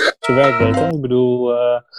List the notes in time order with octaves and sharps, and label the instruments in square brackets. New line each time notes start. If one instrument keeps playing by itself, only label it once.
[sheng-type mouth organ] A#4 E5
[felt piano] E6 A#6
G#1
C5 F5